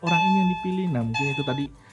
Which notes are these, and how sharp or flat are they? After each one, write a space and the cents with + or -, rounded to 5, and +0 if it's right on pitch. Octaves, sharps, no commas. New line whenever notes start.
A5 -25
A5 -35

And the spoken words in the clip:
orang ini yang dipilih? Nah mungkin itu tadi